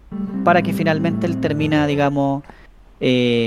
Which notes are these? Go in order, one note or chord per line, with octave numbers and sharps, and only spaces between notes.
G3 A3
G3 A3
C4
A2 A3
C4
G3
A2 A3
G3 C4
A2 A3
A2 C4
F2 D4
F2 A4
F2 C5
A4